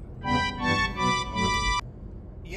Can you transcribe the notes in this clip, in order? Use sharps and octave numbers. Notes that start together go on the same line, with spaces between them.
E2 C#3 G3 B3 G5 B5
G2 E3 G3 B3 A5 C#6
B2 F#3 B3 B5 D6
G2 F#3 A3 B5 D6